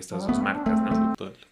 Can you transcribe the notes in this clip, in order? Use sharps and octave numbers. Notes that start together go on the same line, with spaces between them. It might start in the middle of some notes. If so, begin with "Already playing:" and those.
F3
G3
A3 B3
C4
D4
A3 C4
A3